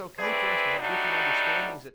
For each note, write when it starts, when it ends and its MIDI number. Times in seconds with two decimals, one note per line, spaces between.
0.19 0.77 52
0.19 0.77 57
0.19 0.77 60
0.19 0.77 68
0.19 0.77 71
0.19 0.77 74
0.78 1.75 54
0.78 1.75 55
0.78 1.75 57
0.78 1.75 62
0.78 1.75 63
0.78 1.75 66